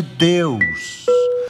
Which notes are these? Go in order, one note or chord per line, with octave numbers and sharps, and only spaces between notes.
G7
B6
B4